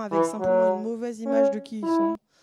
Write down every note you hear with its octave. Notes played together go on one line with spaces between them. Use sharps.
E3
F#3
C#4
E4